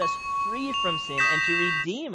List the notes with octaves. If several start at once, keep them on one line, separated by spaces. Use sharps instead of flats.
C#6
F7
D#6 G6 A#6 B6 E7